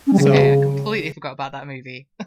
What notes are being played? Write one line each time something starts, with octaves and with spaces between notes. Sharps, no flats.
C#4
G3
C#3